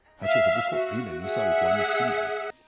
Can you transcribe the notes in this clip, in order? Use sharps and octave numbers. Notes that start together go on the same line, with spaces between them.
E5 F5
F#4
G#4 E5 F#5